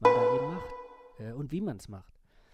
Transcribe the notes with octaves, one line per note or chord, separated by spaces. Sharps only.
B4